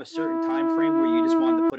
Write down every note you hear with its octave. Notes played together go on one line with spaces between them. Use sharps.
E4